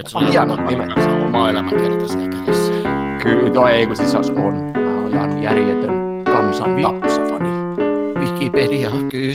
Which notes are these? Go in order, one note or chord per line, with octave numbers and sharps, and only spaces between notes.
D3 F3 A3
F2
D3 F3 A3
F#2
F3 G#3
F#2
F3 G#3
C#2
C#3 G#3 B3 D4
C#2
C#3 G#3 B3 D4
D3
G#3 B3
D3
G#3 B3
F#3
A3 D4 F#4
F#3
A3 D4 F#4
F3
G#3 D4
F3
G#3 D4
C#3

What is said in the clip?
että sulla on kanssa oma elämäkerta siellä kädessä. Kyllä, joo, ei kun siis on. Mä oon ihan järjetön kansan Vi- tapsafani. Wikipedia, kyllä